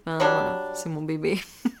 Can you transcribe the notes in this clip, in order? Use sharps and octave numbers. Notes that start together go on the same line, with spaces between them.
F#3 G3 D4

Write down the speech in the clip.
Ben voilà, c'est mon bébé.